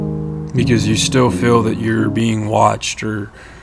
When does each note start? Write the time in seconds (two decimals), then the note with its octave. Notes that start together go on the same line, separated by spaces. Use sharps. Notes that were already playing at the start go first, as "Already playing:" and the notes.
Already playing: D#2 D#3 G#3
0.57 F1 D#2 C#3
1.27 F#2 F3 C4
1.98 C#3 G#3 D#4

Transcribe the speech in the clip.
Because you still feel that you're being watched or,